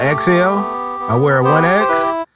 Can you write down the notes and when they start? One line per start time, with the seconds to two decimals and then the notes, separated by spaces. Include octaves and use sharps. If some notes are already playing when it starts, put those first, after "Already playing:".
Already playing: A3
0.10 G4
0.55 B3
1.00 B3
1.44 G4 C5
1.80 C5
1.89 E4 B4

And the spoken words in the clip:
a XL. I wear a 1X.